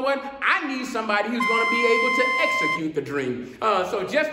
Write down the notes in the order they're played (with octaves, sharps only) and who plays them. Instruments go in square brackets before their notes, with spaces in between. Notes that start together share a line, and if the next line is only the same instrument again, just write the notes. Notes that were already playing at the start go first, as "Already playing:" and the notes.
[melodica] C6